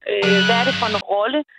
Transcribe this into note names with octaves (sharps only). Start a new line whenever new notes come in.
C#3 F#3 G#4 F#6
G2 D#3